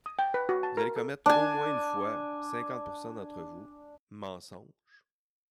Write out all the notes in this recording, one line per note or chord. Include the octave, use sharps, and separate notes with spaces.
D#6
G5
B4
F#4
A5
A#4
A4
D4 G#5